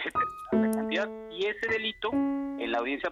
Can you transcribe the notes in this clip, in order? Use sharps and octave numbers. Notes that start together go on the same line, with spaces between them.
D#6
A3
B6
C#4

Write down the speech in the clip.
determinar la cantidad y ese delito en la audiencia